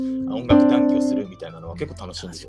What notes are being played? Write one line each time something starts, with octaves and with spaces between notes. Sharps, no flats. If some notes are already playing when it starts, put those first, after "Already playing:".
Already playing: C4
C4 D4